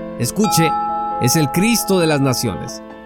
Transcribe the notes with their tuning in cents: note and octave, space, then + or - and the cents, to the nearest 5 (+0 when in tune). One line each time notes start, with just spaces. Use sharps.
G#5 +0 E6 +0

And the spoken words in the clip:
escuche, es el Cristo de las naciones,